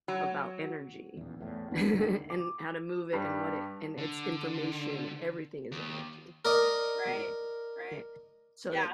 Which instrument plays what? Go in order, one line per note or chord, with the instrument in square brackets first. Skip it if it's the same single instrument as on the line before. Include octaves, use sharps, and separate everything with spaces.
[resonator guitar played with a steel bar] F#3
[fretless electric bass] D#1 E2
E2 A2
E2 A#3 B3 D4
D#2 G#2 D3 D#3
[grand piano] D6
G2 G3
[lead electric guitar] D3
D#2
[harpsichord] A#4 D5 D#5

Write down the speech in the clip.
about energy and how to move it and what it and its information and everything is energy. Right. And, right. So yeah.